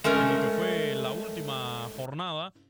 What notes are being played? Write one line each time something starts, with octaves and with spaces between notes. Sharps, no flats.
G#3 A3 C#4 A#4